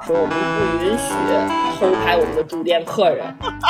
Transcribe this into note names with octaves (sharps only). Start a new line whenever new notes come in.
G2
E3
C#4
G2
E4
G#2
A2
E2